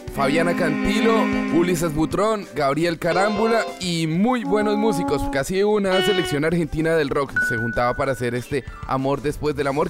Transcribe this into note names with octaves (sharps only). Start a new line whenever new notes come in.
G#3 C4
F4 G#4 A4 C5 F5
G4 B4
C#4
F#4
F#6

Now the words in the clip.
Fabiana Cantilo, Ulises Butrón, Gabriel Carámbula y muy buenos músicos. Casi una selección argentina del rock se juntaba para hacer este Amor después del amor,